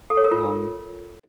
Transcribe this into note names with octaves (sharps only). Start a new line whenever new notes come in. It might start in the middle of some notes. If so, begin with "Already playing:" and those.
A4
C#5
A#4
F4